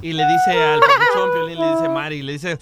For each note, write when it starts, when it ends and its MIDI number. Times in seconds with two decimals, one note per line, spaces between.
0.19 0.51 78
0.54 0.88 70
1.06 1.44 71
1.58 1.98 64